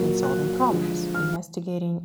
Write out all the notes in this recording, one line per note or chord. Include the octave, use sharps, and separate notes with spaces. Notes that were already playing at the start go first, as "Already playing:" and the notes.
Already playing: A#2 F#3 A#3
F#6
D3 F3 G#3
F6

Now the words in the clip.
in solving problems, investigating,